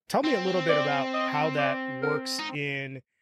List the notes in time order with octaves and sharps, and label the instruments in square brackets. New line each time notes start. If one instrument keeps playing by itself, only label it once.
[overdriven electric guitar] C4
[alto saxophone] D5
D#5
D5
A#4
[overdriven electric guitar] D#4